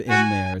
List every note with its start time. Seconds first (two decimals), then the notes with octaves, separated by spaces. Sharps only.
0.09 F#4 G#5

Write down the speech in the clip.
in there